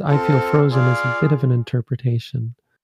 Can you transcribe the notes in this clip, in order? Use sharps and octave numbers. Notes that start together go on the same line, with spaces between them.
C4 F4 A4
F4 G#4 D5 F5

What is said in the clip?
i feel frozen is a bit of an interpretation